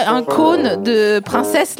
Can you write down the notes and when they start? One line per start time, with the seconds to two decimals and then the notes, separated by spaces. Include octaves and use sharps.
0.09 D#3
0.27 C#3
0.36 A#2
0.45 G#2
0.53 G2
1.32 G#2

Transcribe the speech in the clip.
un cône de princesse